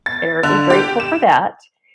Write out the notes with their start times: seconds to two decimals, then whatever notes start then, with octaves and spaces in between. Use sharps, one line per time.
0.06 A6
0.43 D3
0.70 G4
1.00 E7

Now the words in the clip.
and aren't we grateful for that?